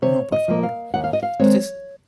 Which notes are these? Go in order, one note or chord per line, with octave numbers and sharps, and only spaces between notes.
C3 C#5
D#5
F3 A#3
F5
D#2 F#5
F5
D#5
F5
D#3 G#3 C4 C#5